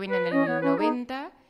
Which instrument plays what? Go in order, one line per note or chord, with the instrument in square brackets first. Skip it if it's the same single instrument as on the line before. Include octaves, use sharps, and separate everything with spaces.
[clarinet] B4
[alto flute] C#4 [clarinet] D#5
[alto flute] B3 [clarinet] C#5
[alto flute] C#4 [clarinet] B4
[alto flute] D#4 [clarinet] G#4